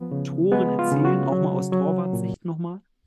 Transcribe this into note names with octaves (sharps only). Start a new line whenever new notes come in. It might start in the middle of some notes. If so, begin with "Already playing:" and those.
Already playing: F3 B3
C#3
G#3 B3
F4
C#3
F#4
F#3
F#3
A#2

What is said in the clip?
Toren erzählen, auch mal aus Torwartsicht nochmal?